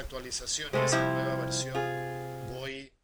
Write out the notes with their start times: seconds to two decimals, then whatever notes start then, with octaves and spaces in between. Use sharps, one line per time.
0.73 C3 G#3 A3 A4
0.92 F3 G3 E4
1.74 F4 G#4